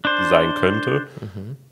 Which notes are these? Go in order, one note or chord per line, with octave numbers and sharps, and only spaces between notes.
D4 C5